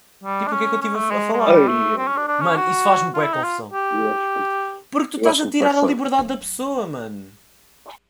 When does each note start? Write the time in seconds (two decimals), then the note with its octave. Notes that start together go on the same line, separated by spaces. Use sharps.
0.24 G3
0.47 D4
0.51 C#4
0.82 C#4
0.95 A3
1.11 G#3
1.33 G#3
1.39 G3
1.68 A3
1.97 C4
2.07 C#4
2.17 D4
2.27 D4
2.41 C#4
2.56 F#4
3.14 F4
3.23 E4
3.33 D#4
3.44 F4
3.73 G4